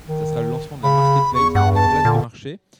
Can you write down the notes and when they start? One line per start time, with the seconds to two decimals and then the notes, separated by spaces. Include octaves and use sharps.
0.07 D#3
0.83 C#3 B5
1.34 E2 C#6
1.55 G2 F#5
1.75 A5
2.05 A#2 D3